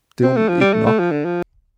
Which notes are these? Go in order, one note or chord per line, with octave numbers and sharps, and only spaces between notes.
C4
A3
F3
G3
A3
A3
F3
D3
F3